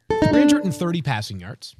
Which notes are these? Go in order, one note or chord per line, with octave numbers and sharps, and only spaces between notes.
A4
D#4
D4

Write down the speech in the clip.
330 passing yards.